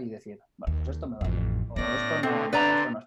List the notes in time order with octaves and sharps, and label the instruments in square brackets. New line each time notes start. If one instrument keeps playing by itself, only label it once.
[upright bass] D#2
A1 F2
[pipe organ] A2 D5 A#6 [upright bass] B3 C#4
[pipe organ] B2 D3 [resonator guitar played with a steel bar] C4 [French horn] A4
[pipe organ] D3 C4 C5 [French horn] D4 [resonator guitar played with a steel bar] B4 D5 A#5